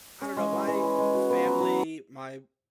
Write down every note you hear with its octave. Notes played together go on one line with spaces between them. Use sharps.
C#4
G#3
E3
E3
C#4
G#3
F#4
B3
F#3
F#3